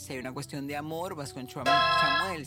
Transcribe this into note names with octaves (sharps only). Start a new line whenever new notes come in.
E3 E5 F5 C6 E6 G#6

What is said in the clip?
Si hay una cuestión de amor, vas con Chamuel.